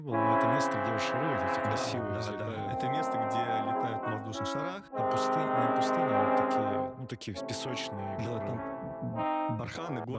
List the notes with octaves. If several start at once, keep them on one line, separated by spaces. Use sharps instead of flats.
C#3 E3 C4 C#4 E4
D#4 F#4
F#2 D#3 A3 C4
E4 G#4
D#4 F#4
C#4 E4
C3 D#3 G#3 C4
C#4 E4
C#4
C3 E3 A3 C4 C#4
C#4
C4
C#4
C4 D#4
E2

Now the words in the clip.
был, но это место, где вот шары вот эти красивые да, взлетают. Да, да, это место, где летают на воздушных шарах. Там пустыня, не пустыня, а вот такие, ну, такие песочные горы. Да, там барханы, горы,